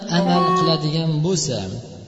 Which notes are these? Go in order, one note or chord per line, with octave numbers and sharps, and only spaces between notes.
G3
C4
F#4